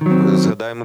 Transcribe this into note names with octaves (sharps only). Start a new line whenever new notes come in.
D#3 F#3 C4